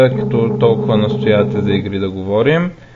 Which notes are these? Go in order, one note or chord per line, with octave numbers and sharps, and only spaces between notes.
C3 G3 G#3 A#3 G#4 A4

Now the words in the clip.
като толкова настояте за игри да говорим,